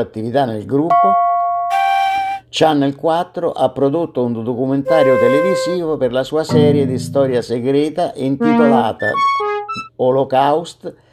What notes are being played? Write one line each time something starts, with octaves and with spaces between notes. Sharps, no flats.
F5 C#6
G5
C5
A2 C#3 E3 B3
A#3
A6
C#6
G#4
E6